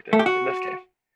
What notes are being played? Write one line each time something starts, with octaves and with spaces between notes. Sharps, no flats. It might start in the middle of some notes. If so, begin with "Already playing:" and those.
A3
G4
F#4